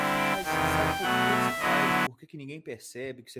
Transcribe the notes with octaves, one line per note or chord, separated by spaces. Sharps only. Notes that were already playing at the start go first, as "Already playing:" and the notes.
Already playing: D3 G3 C4 E4
G5
E2 C3 D#3 G5
B2 F#3 A3 F#5
E5
D3 F#3 B3 E4 D#5